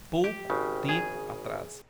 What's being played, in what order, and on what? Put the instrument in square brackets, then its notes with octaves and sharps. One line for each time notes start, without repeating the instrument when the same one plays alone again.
[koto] G4
[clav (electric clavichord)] G#1 C#3
[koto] G#4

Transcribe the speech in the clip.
pouco tempo atrás.